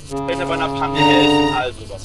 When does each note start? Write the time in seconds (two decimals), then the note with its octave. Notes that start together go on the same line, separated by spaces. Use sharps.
0.10 C#3
0.97 D3 A#5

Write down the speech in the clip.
wenn wir bei einer Panne helfen, also was.